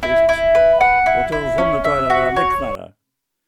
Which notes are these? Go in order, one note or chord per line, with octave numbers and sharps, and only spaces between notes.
E4
E4
B4
F#5
E4
E4
C#4
E5
F#4
C#5